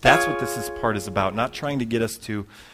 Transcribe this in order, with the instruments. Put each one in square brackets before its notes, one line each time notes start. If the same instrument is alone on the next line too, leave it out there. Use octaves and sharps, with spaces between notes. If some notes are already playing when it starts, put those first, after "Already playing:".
[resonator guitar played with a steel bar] F4 G#4 C#5 F5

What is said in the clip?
That's what this is part is about, not trying to get us to,